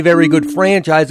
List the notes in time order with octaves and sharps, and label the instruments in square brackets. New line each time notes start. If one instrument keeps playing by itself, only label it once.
[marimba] D4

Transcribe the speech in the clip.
very good franchise.